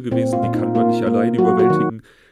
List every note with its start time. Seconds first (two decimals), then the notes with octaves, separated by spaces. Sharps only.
0.11 A#2 C4
0.33 F4
0.44 A#2
0.54 D#4
0.75 A#3 F4
1.07 A#3
1.38 F#3 F#4
1.59 F#4
1.70 D#3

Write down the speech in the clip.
gewesen, die kann man nicht alleine überwältigen